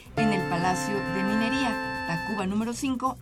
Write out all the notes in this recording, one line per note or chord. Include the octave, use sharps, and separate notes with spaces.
D3 C4 A4 F5 A5